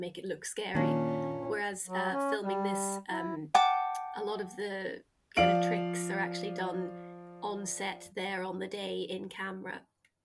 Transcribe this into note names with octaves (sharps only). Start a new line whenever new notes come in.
A#2 D#3 A#3 C#4 D4
F#3
C#4
G3
E4
F#5 G5 A5 D6
F3 D5 F5 D7 F#7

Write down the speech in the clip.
make it look scary. Whereas uh, filming this, um, a lot of the kind of tricks are actually done on set there on the day in camera